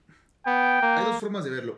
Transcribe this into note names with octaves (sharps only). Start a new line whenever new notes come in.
B3 G5
A#3